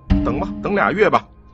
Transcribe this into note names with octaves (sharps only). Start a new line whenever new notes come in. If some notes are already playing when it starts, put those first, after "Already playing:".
G#3 D4